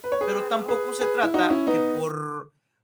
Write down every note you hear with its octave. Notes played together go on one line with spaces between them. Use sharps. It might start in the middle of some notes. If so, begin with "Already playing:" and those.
B4
C#5
G#4 B4
G#4 B4
G#4 B4
E4
D#4 F#4
C#4 E4
B3 D#4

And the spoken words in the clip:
pero carro. tampoco se trata que por,